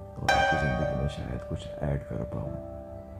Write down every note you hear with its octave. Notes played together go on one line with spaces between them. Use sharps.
C#5 D#5 F#5 G5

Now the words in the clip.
और आपकी ज़िंदगी में शायद कुछ ऐड कर पाऊँ,